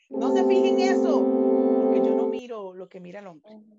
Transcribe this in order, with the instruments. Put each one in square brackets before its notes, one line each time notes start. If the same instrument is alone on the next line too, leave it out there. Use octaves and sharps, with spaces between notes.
[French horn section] A3 B3 C4 G4 A4